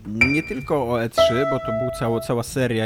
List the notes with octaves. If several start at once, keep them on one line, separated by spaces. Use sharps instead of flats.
D7
E5